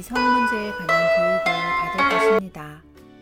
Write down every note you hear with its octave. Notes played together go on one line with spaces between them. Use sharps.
B4
E5
F4
C#4
A3